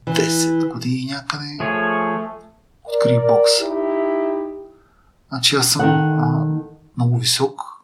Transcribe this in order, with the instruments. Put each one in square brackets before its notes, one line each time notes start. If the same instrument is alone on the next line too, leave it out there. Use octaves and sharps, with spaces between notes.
[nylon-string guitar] E3
[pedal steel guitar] F3 G#4 C#5 [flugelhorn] A3
[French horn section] A#4 D5
D#4 E4 G4
[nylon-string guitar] D#3 A4 F#5